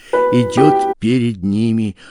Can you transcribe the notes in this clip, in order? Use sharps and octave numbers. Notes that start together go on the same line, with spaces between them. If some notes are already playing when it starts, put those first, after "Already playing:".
B4
G4